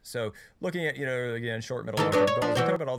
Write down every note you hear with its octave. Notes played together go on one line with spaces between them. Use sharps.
D#3 E3 A4
F#3 B3 D4
C#5
F3 D4
E3 F#4 C5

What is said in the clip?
So looking at you know again short, middle, long term goals, we talk about all